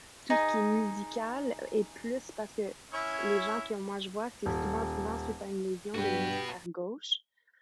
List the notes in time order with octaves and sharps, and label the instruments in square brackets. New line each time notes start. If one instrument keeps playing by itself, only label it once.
[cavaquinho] D#4 G#4
[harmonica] C#4 E4 C#5
[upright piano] D#1
[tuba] G2 [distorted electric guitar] F#4 B4 [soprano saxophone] G4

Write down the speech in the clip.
tout ce qui est musical est plus parce que les gens que moi je vois, c'est souvent souvent suite à une lésion de l'hémisphère gauche.